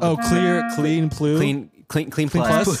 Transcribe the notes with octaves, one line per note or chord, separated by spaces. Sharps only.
A#3
A3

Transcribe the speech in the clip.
Oh, clear, clean, blue. clean, clean, clean, Clean plus.